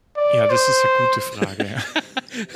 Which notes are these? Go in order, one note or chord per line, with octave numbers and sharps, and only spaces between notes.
D5
C5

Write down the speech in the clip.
Ja, das ist eine gute Frage.